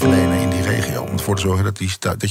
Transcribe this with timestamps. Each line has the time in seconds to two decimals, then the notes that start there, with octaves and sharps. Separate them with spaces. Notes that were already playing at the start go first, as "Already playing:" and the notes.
0.01 C2 C3